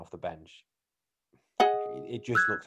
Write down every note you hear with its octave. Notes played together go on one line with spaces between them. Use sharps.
G#4 D#5 F#5
E6 F#6 G#6